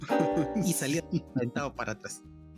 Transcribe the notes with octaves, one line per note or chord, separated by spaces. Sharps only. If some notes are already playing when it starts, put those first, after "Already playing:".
A#3 C#4 D4 G4 B4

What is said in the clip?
Y salía aventado para atrás.